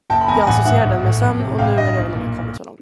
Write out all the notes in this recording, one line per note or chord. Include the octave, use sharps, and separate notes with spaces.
F#1 G5 A5
B5
E2 G#5 A#5
A1 F#5 G#5
G#2 E5 F#5
B1
A2
F2
C3
A1 F5 G5
G2 D#5
B1
A#2